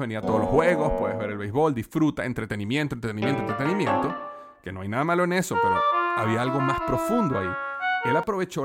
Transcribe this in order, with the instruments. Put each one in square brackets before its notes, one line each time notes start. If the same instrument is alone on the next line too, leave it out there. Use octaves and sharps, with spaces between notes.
[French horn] F#2 [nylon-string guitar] A#3 B3
[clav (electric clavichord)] A2 G3
D5 F5
D#3 A#4
C4 D4 F4 G#4 C#5
D5
[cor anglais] A#4
D5
F4
F#3
E4
F4
E4
E4
C#4
F#5
A#4